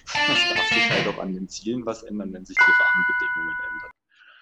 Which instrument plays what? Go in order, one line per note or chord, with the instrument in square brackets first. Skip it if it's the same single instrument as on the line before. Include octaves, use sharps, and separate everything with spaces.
[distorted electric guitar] D5 A5
F4
A4
A#3
C#2 F3
[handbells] B5 F#6 C7